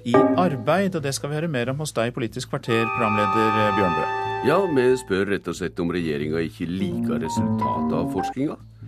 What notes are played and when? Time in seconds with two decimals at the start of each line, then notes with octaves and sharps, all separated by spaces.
0.14 C4 C#4 G4 D#5
2.71 G4 A5 D6 D#6
6.80 F3
6.91 A#2
7.25 A#5
7.37 A2
7.61 B5
7.73 D#2
7.91 C#3
8.18 G5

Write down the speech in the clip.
i arbeid. og Det skal vi høre mer om hos deg, Politisk kvarter, programleder Bjørnbø. Bjørn Bø. Ja, vi spør rett og slett om regjeringa ikke liker resultatet av forskninga.